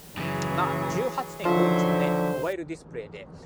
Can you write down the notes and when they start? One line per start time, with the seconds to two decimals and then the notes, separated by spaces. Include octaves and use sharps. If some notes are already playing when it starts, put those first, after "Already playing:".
0.17 F#2 C#3 E3 F#3 G#4
1.45 D3 D#3 F3 F#3 C5 E5